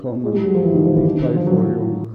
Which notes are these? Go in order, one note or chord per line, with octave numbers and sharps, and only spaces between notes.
G#3
G3
F#3
F3
E3
D#3
F3
E3
D#3
D3
F3
F#3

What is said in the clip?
come and we'll pray for you, and